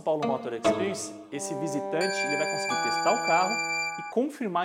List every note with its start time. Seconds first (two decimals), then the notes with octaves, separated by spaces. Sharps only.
0.23 A#3
0.65 G#2 A3 D#4 E4
1.35 G3
2.01 G6 G#6 D7
2.69 E3 G#5 D6 F#6